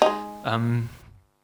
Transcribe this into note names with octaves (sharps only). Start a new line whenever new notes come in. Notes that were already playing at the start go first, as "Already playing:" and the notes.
G#3 D#4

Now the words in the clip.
Ähm,